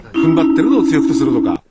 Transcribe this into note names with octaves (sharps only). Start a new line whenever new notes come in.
C#4 D#4 E4